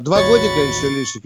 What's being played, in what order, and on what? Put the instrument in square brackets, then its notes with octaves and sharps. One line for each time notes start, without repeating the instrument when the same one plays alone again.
[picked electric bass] A1 D#2 [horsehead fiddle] F#4 B5 [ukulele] C#5 [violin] C#6 A6